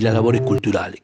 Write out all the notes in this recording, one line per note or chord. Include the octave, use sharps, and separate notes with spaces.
A#2
G#2
A#2
C3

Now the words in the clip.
las labores culturales,